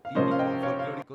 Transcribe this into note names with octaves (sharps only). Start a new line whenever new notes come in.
F5
C3 F3 A#3 C#4 C5 D#5
F5
D#5 G5
C#5 F5
F5